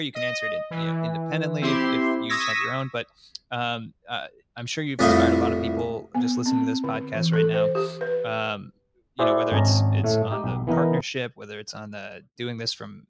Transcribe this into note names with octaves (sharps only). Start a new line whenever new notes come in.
D#5
E3
C4 E4 G4 C6
C#6 D#6 E6 G#6 A#6 B6
C2 F2 A2 A3 D#5 F5
B3
C4
D3
E3
A4
C5
G4
B4
E4 F#4 G#4 C5 D5 E5
G#1 C#4 D#5 A5 A#5
A2 A3
D#4 G4
B1
E3 B3 D#4 A#4